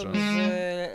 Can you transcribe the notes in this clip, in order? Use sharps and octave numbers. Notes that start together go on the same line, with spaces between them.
G#3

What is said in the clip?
osób z